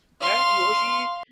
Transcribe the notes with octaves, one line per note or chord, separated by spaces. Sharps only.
F5 C6